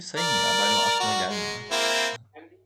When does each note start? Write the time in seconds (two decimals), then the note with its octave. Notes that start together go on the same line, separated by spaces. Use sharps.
0.17 A#4 D5
1.00 F#4
1.29 G#3
1.71 A#3 C4 E4